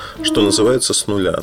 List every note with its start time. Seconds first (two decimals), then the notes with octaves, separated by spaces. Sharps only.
0.18 D#4 E4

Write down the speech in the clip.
что называется, с нуля.